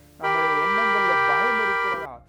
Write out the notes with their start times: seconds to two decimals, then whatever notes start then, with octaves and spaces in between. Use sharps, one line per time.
0.23 G4 A#4 G5 B5